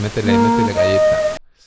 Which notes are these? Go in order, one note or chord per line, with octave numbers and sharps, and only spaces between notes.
A#3
D#5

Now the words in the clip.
Métele, métele galleta.